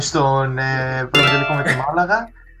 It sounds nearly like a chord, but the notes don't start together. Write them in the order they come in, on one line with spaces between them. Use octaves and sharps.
F5 D5 E5 A5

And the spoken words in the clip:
στον ε, τελικό με τη Μάλαγα.